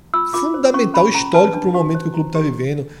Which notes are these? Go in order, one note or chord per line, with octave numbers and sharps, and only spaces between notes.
F4 E6
F4 D6
C5
C#4 C#6
C#4 B5
C#4 A#5
B4 A5
D4
F#4
C5
E4
G4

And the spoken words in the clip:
fundamental, histórico para o momento que o clube está vivendo.